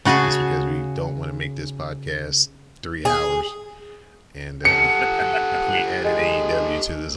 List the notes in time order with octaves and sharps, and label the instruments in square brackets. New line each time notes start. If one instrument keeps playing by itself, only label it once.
[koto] C#3 F#4 G#4 G#5 A5
[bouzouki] G#4
[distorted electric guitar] G4 A4 [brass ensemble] F#5 [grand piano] C#7
[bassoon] G#3